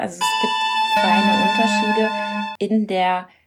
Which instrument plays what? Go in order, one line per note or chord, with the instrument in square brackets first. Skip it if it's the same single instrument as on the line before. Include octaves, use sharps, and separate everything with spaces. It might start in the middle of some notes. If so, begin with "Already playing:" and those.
[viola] A5 [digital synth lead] B5
[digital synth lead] G#3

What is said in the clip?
Also es gibt feine Unterschiede in der,